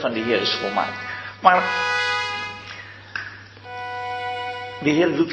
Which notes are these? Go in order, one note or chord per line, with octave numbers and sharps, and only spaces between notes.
B3
G#4 B4
B4 F#5